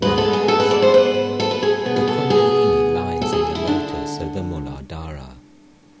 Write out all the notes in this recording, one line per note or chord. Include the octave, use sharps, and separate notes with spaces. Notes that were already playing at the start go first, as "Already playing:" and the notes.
G#2 G#3 B3 B4
A4
G#4
A4
B4
D5
C5
B4
A4
B4
G#4
B2 B3 B4
G#4
A4
G#4
A4
G#4
E4
D3 D4